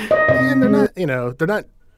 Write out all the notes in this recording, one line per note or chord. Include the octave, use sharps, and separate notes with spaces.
D#5
C3 D#5
G#3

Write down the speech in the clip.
Yeah, and they're not, you know, they're not